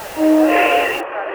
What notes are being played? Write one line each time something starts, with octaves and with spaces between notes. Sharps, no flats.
D#4
F4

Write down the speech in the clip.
Eh,